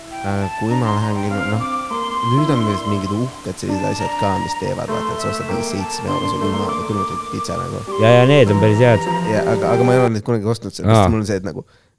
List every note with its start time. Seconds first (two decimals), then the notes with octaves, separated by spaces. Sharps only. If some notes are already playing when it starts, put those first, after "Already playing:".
Already playing: E4
0.11 G5
0.40 A5
0.70 D4 A#5
0.85 C6
1.01 A#5
1.15 G5
1.30 C4 F5
1.60 D6
1.90 A#3 C6
2.37 E4
2.49 D4
3.69 D4 A#5
3.72 A5
3.99 A#5
4.88 A3 C6
5.18 E5
5.48 A#3 G5
5.79 A5
6.07 D4 C6
6.23 D4
6.38 A3 C6
6.53 A#3
6.67 D6
6.98 D6
7.87 G3 D6
7.92 C6
8.46 E3 A#5
9.06 F3
9.36 G3
9.66 G3 G5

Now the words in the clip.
kui ma lähen külma, noh, nüüd on vist mingid uhked sellised asjad ka, mis teevad, vaata, et sa ostad mingi seitsme eurose külma, külmutatud pitsa nagu. ja, ja need on päris head. ja aga, aga ma ei ole neid kunagi ostnud, sellepärast mul on see, et nagu